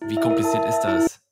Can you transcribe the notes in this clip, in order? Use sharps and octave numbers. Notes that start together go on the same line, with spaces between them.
E4
E5
A#4
A5
E5
E5
E4